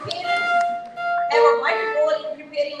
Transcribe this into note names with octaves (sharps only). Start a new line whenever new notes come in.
F5
F5
A#4
A4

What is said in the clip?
parents have a vital role in preparing